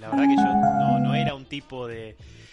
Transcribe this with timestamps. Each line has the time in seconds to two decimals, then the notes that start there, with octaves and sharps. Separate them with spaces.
0.12 C#4 G#5
0.37 G#3 F#5
0.63 C#3 F5
0.88 B3